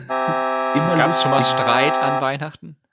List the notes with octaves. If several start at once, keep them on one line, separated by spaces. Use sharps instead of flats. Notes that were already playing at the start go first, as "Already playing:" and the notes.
C4 G4 E5 G#5 A#5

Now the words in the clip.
Immer Gab es schon mal. Streit an Weihnachten?